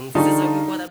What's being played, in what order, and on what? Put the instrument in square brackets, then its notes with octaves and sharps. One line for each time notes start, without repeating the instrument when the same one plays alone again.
[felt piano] D3 [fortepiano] G3 G4 G#4 [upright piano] D#4 [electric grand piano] F4 A5 C#6